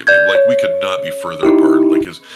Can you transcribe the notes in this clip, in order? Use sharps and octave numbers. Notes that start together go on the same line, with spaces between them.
D5 G6 G#6
C#5
D#4 E4 G4